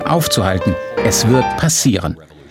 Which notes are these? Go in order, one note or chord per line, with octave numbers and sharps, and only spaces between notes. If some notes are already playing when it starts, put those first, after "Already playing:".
Already playing: A#2 A3 C4 D5
D5
C5
C2 A#2 G3 A#4
A5
G5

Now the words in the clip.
aufzuhalten. Es wird passieren.